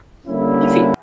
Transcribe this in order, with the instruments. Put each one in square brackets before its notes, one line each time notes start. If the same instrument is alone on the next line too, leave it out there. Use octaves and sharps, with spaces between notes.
[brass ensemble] D3 G3 A#3 C#4 E4